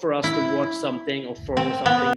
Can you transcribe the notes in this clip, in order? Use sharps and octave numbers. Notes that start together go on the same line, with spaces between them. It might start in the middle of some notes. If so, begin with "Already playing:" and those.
E4
C4
B3